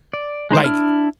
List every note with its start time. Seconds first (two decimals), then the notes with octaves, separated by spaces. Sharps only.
0.13 D5
0.51 G#3 D#4 C5
0.64 D4 E4 F6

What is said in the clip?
like.